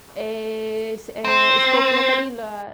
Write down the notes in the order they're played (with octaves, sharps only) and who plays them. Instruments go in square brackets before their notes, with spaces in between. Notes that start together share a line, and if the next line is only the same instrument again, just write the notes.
[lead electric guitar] C4